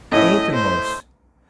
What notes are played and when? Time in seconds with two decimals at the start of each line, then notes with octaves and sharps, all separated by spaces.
0.12 A2 C#4 E4 D#5
0.53 C5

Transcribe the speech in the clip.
entre nós.